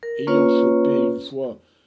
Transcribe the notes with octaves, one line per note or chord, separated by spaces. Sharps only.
A#4
A#3 C#4 F4 B4 C#5